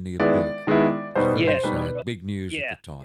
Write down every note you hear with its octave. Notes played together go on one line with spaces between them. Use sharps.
D#3 G#3 B3 E4 D5
D#3 G#3 B3 E4
B2 G3 B3 D#4 C5
C5
B2 G3 B3 D#4 B4